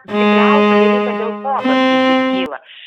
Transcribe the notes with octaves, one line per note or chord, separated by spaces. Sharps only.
G#3
C4